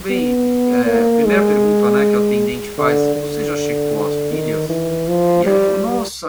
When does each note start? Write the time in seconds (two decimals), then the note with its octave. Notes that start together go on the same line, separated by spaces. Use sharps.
0.10 B3
0.86 A#3
1.25 G#3
2.78 D3
3.16 D3
4.31 D#3
4.69 E3
5.08 F3
5.46 G3